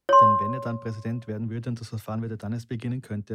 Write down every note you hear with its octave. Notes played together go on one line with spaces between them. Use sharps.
C#5 C6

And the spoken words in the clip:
Denn wenn er dann Präsident werden würde und das Verfahren würde dann erst beginnen, könnte